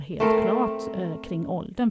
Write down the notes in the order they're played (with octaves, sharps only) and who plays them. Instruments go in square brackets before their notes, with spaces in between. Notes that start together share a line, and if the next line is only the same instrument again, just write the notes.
[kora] A3 C4 A#4